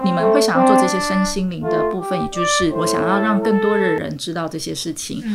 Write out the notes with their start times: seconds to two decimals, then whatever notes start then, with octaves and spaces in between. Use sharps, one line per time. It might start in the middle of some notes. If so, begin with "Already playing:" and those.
Already playing: C4
0.20 A3
0.55 C4 D4
1.62 A3 F4
1.99 G4
2.35 D5
2.71 A2 C5
3.06 A4
3.42 A4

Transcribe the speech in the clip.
你们会想要做这些身心灵的部分，也就是我想要让更多的人知道这些事情。